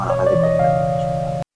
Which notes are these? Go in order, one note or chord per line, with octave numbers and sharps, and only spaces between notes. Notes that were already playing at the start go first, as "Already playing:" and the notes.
Already playing: B2
E2 C#5
D5
E3
D#5
C#3 F5